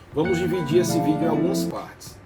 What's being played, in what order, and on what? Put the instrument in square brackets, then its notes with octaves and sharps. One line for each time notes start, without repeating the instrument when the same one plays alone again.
[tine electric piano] F2 E3 A#3 G5 F#6 C#7
A#3 B5
B2 D3 F3 A3 E4
G#4 D5 F5 A5
A3 B3 F4 C5
F3 C4 E4 A4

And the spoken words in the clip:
Vamos dividir esse vídeo em algumas partes.